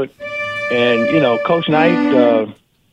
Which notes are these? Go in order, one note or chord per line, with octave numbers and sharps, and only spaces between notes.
D5
B3 D4